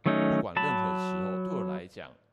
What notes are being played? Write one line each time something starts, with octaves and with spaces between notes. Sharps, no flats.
D#3 F#3 A3 C#4 D#4
F#3 A5 B5